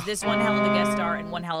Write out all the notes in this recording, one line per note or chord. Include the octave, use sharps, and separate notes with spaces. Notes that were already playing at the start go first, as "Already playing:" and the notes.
C3 G#3